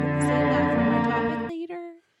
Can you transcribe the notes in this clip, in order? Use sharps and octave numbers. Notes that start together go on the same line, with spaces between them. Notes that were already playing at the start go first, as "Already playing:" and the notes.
Already playing: F2 D3
D4
A#3